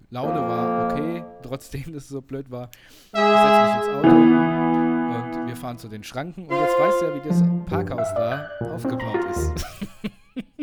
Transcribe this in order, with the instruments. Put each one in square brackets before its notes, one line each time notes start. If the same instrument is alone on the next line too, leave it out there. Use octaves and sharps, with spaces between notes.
[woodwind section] F2 A#3
[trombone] G#3 [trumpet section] G#4 E5
[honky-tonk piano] E3 B3
[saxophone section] F4 [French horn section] C5
[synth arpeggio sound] F3
G2
E5
D5
F#6
A#2
C4
A#5
F4
D#2